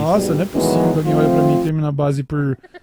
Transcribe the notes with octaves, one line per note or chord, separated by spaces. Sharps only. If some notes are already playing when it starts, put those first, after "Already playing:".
G#2 B2 G3
A2 D#3 E3 F#3 G#3 B3
F2 F3 A3 C4 F4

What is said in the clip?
Nossa, não é possível que alguém olhe pra mim e treme na base por,